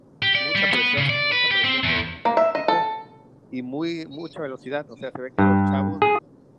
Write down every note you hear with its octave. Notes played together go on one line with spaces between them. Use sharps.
G4
D5
G3
B3
C#3
D5
B4
G4
C4
E2
A#3
E5
D#5
A4
G2
G#4